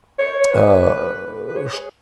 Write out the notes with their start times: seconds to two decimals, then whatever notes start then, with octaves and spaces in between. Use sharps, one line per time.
0.19 C#5
0.42 C#5
0.51 B4
1.48 B4
1.56 C#5
1.73 G#4